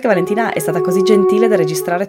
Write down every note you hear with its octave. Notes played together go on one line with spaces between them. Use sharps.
F#4
G#4
G#4
G#4
F#4
G#4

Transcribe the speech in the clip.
che Valentina è stata così gentile da registrare